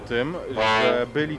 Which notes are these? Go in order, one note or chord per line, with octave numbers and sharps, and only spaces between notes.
A2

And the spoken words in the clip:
tym, że byli